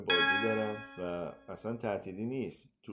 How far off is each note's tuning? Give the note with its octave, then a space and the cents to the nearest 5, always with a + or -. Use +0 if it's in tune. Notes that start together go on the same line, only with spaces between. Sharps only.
C#4 -20 G#5 +0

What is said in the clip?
بازی دارن و اصلا تعطیلی نیست. تو